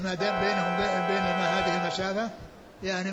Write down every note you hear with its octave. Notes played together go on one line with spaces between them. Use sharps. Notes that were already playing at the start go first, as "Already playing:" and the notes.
G#4 B4 C5 E5 F#5 G5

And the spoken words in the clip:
ما دام بينهم بين الماء هذه المسافة يعني